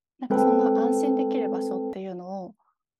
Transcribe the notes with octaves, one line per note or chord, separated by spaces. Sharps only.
G#3 C4 A4 B4 G5